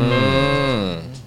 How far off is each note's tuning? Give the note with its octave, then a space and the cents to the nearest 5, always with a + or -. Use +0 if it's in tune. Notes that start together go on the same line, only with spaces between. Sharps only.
C5 +25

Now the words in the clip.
ม